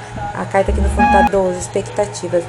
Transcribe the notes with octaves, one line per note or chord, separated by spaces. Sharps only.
C#2
A#3 G#5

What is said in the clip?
A carta aqui no fundo tá 12, expectativas.